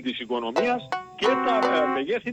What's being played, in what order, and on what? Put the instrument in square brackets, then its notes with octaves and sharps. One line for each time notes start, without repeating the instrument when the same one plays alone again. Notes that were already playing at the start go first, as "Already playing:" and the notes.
[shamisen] C4 B4 E5
F#4
[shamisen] G3 B4 [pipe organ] C4 F#4
[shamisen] B3 D5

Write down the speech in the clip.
της οικονομίας και τα ε, μεγέθη